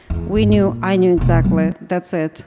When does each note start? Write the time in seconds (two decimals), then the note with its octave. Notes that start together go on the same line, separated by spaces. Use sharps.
0.10 E2
0.36 G#2
0.53 A#2
1.17 F1 B2
1.44 F#3 B3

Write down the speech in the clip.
we knew, I knew exactly, that's it.